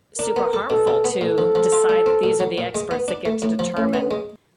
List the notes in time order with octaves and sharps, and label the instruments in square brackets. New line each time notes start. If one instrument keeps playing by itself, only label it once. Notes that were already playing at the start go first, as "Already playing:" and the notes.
[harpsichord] D4 [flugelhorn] A#4
[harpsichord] B3
A4
[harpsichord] B2 [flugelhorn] A4
[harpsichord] B2
B3
[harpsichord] A#2 [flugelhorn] A4
[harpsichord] F3
F3
F4
G3
C4
A#2
F#3
A#2
G#3
B3
D4
A3
A2
F3
[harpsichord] A2 [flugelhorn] C#4
[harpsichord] B3
G#3